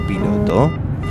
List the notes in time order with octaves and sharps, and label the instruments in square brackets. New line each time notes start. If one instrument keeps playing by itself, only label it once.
[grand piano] G3
G#3